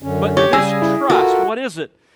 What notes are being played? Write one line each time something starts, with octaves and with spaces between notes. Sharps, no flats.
F#2 D3 C#4
G4 C#5
C#3 G3 G#4 G#5 E6 A#6
E4
F4 F#4 A4 A#4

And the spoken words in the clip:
But this trust, what is it?